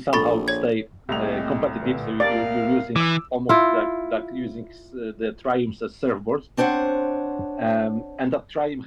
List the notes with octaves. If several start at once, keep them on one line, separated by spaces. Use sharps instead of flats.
A#1 A4 B5 C#6 A6
C#5 G#6
C2 A2 G#3 A#3 C4 F7
G2 A#2 D3
A#4 D5 F5
E3 D6 E6
E4 F4
C4 D4 C5 C#5 F#5